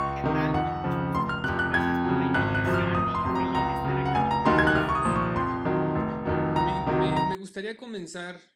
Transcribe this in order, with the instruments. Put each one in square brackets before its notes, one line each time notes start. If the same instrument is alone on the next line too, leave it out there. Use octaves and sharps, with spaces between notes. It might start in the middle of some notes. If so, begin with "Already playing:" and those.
Already playing: [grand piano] C#2 C#6
C3 D#3
F2 F#5
C#3 F3
F1 C6
F6
C3 F#6
F2
F#6
F2 G#6
C#3 F#3
G#1 F#6
F#6
F#2 F3
F6
F1 D#6
C6
F2 C3 F#3
A#5
C#2 A#5
C#3 F#3
F#5
F1 G#5
A#5
D#2 D#3 F#3 C6
G#6
F#6
C2 F6
C#6
D#6
A#2 F3
C#6
F2 C6
D#3 F#3
F1
F2 D#3 F#3
C#2 A#5
C3 D#3 F#3
A#5